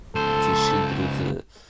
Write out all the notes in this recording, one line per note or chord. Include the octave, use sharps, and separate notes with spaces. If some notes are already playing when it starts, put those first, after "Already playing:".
C#2 A4 C5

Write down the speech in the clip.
die Schilddrüse